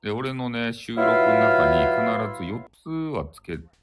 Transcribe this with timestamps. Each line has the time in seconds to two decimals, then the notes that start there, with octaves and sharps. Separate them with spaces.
0.98 F#3 E4 F4 B4 E5 F5